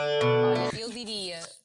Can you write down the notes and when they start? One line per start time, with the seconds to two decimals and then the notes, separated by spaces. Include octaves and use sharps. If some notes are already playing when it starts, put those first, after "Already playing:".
Already playing: D3 D4
0.21 B2
0.55 A3